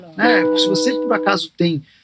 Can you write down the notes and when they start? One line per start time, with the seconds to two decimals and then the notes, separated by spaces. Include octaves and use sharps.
0.23 D#4 B4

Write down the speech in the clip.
lógico, né? é Se você, por acaso, tem